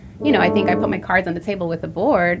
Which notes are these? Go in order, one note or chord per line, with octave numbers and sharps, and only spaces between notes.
G#2 A3 D4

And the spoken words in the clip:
you know, I think I put my cards on the table with the board.